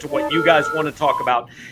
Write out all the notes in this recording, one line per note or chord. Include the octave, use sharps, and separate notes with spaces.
D#4 D5 A5
A4 A#4 E6 F6
B5 C6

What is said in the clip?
to what you guys want to talk about.